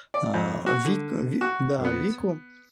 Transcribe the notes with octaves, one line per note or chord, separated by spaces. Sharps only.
D5
F2
F#4
D3
F#4
B3